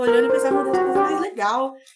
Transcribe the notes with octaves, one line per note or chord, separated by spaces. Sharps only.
A#4
C5
G4
F#4
G4